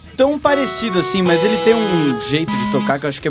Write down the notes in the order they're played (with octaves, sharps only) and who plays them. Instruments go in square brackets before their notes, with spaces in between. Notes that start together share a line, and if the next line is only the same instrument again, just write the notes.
[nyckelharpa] F#4 E5
F#4
[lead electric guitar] E4 G#5 [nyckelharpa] B4
[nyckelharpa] G#4
[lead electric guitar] G#3 [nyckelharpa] B5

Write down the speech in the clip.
tão parecido assim, mas ele tem um jeito de tocar que eu acho que é